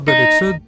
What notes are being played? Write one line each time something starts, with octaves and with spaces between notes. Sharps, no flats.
D#4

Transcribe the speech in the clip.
de l'étude